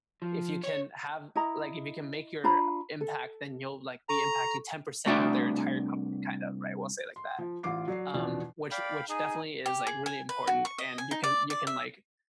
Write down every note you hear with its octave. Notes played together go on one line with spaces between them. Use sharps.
F3
C#5
E4 D#5 A#5
D4 F4 A#5 B5
A4
A4 A#5 C#6
C2 A3 D4 F#4 D5 E5
C6
F3
A1 F4 F5 D6 C7
F#3 D5 C7
E2 B2 F3 D4
D5 F5 G5 B5
D#4 G#4 G#5
G4
G#4
G#5
B4
F#4
C#6
D#5
G#5
D#4
D5
D5
E5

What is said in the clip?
if you can have like if you can make your impact, then you'll like be impacting 10% of their entire company, kind of, right? We'll say like that. Um, which which definitely is like really important. And you can you can like